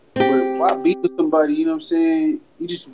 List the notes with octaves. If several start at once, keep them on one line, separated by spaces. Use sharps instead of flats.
C4 G4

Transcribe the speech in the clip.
But why be with somebody? You know what I'm saying? You just